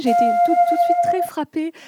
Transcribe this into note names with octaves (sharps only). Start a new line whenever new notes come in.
F5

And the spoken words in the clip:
J'ai été tout, tout, de suite très frappée